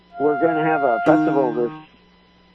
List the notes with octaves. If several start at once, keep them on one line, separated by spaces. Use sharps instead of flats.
F5
D#3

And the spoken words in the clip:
we're going to have a festival this